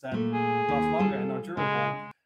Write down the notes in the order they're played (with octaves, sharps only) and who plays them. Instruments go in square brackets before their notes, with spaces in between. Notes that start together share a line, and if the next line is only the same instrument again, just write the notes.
[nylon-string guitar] A#2 A3
[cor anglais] G#4
[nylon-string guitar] D#2
G3 F4 A4
[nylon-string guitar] C#3 [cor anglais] G#3